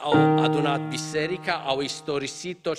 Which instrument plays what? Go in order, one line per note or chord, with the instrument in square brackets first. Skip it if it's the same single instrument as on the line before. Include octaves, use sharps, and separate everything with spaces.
[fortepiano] D#3 A#4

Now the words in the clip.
au adunat biserica, au istorisit tot